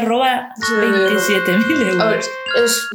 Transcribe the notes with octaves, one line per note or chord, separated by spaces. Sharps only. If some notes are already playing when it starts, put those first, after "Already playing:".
A4 C#6 F#6 A#6
C5 G7
F6 G#6 F7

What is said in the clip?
roba Sí, le roba. 27.000 euros. A ver, es,